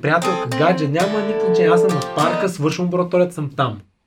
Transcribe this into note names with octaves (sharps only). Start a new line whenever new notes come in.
C4 G#4 A4
C4
D3 E4 A4
F3 G4
D3 A#3 B3 D#4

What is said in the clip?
Приятелка, гадже, няма никакво значение. Аз съм в парка, свършвам лабораторията, съм там.